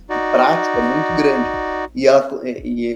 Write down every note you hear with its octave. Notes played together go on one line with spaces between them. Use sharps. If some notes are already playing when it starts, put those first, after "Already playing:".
D#4 F#4 D5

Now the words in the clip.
e prática muito grande. E, ela, e